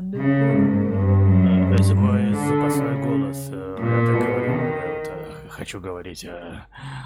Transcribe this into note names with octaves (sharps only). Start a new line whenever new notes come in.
C#3
G#2
G2
F#2
G2
G#2
D3
C#3
A#2
B2
D#3